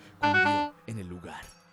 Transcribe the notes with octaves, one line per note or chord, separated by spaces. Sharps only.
D4
F#4
D4